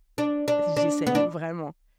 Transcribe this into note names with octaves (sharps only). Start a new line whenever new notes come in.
D4
D4
D4
B3
D4